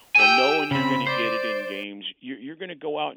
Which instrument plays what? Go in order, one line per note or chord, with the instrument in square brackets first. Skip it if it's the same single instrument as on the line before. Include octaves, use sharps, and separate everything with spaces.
[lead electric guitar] G4 G#5 [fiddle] G5 E6
[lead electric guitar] C#3 C4 [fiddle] B5
[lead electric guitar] C5 [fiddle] D5